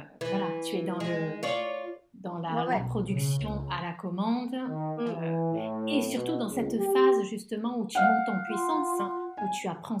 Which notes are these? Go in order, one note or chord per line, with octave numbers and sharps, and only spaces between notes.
E3
G#3
F4 C#5 D5
B1
C#3
C#2
D#3
E3
A2
B2
C#2
G4
F5 F#5
F4
G#5